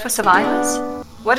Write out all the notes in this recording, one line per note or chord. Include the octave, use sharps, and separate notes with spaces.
G#3
D4
B3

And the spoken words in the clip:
for survivors? What